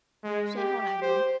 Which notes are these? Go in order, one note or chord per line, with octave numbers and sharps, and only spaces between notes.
G#3
G4
C5